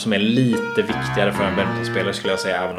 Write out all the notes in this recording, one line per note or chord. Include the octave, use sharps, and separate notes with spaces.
D#7
A#4
C2
F2
A#2
A#4